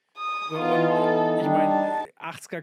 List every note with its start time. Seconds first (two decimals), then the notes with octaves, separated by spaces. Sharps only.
0.18 D#6
0.58 E3 B3 D#4 F4
0.92 A4
1.37 G3 D4 D#4
1.70 A5